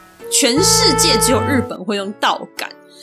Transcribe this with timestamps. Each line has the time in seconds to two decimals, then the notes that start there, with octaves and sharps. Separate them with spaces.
0.23 A#4
0.57 A1 A2 E3 A4
1.33 G2 A3 B3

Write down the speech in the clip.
全世界只有日本会用稻杆。